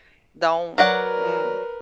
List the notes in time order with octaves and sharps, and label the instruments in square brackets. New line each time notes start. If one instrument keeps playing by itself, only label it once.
[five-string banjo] F#3 D5 F#5 [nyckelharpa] A#4 B4